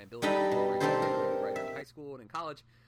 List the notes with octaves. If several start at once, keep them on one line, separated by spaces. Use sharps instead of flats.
G3 D4 D#4 A4 D#5 B5
B2
C4 D4 D#4 G4 A4 C5
A#4
E5